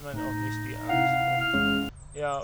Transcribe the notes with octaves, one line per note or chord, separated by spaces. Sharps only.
A2 D#4
C3 E4 F5 F#5
F6
E2 G#3 C#4